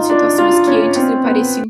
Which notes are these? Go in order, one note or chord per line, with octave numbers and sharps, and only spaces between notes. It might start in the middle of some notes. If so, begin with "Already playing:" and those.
Already playing: D#4 F4
D4
F4
C#4
C4
B3